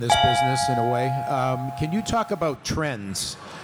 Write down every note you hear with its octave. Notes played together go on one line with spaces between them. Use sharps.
F5 G#5